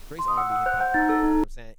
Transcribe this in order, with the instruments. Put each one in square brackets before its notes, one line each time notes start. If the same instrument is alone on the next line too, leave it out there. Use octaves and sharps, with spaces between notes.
[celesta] C6
D#6
[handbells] F#5 [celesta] E6
[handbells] F#5 [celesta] E6
[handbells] C5 [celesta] F#6
[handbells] F#5 [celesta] G6
[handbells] D#4 [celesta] A6
[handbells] A4 [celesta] E6
[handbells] D#4